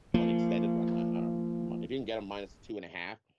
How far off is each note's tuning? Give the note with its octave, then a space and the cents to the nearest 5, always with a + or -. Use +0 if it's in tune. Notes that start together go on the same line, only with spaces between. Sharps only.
F3 -30 A#3 -40